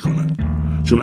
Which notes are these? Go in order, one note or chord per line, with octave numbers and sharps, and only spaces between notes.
D#3 F3 C4
A#1 D#2 D#3 A3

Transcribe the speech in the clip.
کنند. چون